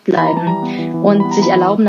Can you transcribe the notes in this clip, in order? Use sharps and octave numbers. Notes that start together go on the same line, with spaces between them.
E3 B5
A#5
E3 A5
G3 A#5
B3
E3
E3
G3
B3 B5
A#5
E3 B5
E3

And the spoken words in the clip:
bleiben und sich erlauben,